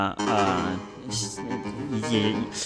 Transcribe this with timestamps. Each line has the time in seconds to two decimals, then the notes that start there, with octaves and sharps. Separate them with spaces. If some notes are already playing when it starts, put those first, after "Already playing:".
0.19 G#2
0.26 G2
0.37 G2
0.46 B2
0.57 G#2
1.08 G#2
1.22 G2
1.37 G2
1.49 G2
1.64 G#2
1.78 C3
1.91 C3
2.02 D#3
2.13 D3
2.23 G2
2.33 G#2